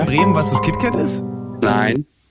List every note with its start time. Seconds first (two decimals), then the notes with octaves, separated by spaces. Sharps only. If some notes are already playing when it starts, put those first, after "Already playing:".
Already playing: G#2
0.18 G#2 G3 B5
0.55 C6
0.91 B2 G3
1.64 B2 G3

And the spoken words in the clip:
in Bremen, was das KitKat ist? Nein.